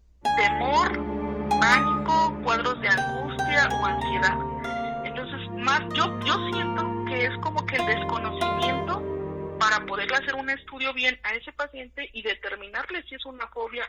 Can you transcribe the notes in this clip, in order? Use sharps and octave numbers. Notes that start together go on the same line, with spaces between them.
D2 D3 F3 G#3 D4 G#5
G#5
D#6
D2 C3 G3 A#3
G5
G5
G#5
A#5
F5
G#2 F3 A#3 F4
D#5
C5
A#4
F2 D#3 G3 F4
F4
F4